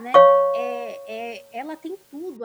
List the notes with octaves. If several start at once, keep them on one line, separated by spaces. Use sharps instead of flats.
C#5 F5 C#6